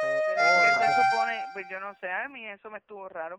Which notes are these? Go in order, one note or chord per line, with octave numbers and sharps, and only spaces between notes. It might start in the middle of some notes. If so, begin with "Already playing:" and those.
Already playing: D#5
F5
G5